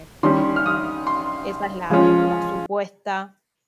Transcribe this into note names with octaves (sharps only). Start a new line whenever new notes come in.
D#3 G3 C#4 C6
F6
D#6
C6
F3 G#3 C#4 F4